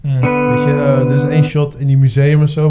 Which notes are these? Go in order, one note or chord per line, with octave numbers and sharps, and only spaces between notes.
D3 B3 B4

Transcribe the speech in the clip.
Mm. Weet je, eh, er is één shot in die museum en zo.